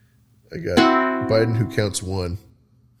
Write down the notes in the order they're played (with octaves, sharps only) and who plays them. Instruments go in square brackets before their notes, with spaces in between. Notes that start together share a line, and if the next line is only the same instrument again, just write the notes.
[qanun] C4 E4 F#4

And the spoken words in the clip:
I got Biden who counts one.